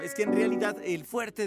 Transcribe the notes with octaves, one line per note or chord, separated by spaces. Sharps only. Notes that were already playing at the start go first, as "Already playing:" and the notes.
Already playing: C#4
G3 B3 D4 F#4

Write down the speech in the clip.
es que en realidad el fuerte